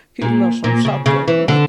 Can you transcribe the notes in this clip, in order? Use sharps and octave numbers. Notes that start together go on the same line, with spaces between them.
A#2
A#2
C#3
C#3
E3
D3